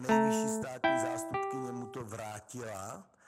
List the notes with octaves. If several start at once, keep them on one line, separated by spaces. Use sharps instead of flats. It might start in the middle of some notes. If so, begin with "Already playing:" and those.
A3 A#5
E4 G5
G4